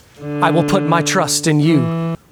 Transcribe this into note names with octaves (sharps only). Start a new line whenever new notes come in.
D3
E3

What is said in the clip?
I will put my trust in you.